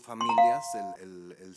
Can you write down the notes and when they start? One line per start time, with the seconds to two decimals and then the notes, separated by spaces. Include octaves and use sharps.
0.21 C6
0.29 A#5
0.38 F5